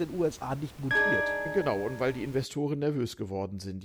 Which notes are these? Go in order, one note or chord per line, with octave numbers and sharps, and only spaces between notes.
D4 D#4 G#4 G#6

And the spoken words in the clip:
in den USA nicht gutiert. Genau, und weil die Investoren nervös geworden sind.